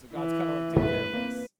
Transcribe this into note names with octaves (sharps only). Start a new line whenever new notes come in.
E3
G2 A3 B4
A#3 C4